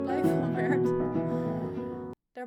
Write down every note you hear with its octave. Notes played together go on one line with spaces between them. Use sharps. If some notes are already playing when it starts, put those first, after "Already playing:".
Already playing: F#2 A3 C#4
F#4
E3
B2
F#4
B2
B3
B1
E3
B3
A2
F#2
B3
F#4